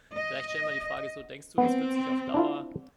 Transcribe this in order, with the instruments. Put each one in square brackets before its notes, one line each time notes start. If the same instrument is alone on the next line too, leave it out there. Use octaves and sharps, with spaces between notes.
[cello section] D#5
[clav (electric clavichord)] B3 [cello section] C4
[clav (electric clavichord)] D4 E4 F4